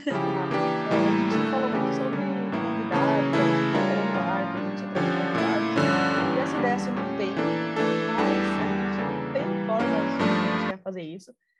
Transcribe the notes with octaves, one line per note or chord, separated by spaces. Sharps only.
C#3 F3 C#4 E4 G4
E3 A#3 D4 G4
A2 E3 G3 A#3 E4
D3 A3 E4 A4
C#3 E3 A3 C#4 G4
D3 G3 A#3 C#4
A2 E3 A#3 E4
C#3 E3 A#3 C#4
C#3 E3 A3 E4 A4
G3 D4 F4 A#4 C#5
A2 F3 C#4 F4 A#4
A#2 G3 D4
D3 F3 C#4 G4 C#5
A#2 A3 E4
G2 D3 F3 C#4
G2 E3 A#3 C#4 G4
E2 D3 G3 A#3 D4
A#2 A3 C#4 G4
E3 A#3 D4 A4
E3 A3 D4 A4
E2 E3 G3 D4 A4
E2 D3 G3
C#3 E3 A#3 D4 A4
E3 G3 A#3
G2 E3 A#3 C#4
G2 F3 A3 D4